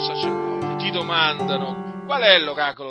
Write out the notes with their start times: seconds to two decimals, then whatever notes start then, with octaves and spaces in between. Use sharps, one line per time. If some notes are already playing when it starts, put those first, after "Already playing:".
Already playing: D3 G4
0.23 G3 F4
0.62 D3
1.01 G3
1.39 F#3 G4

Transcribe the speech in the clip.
sacerdote ti domandano qual è l'oracolo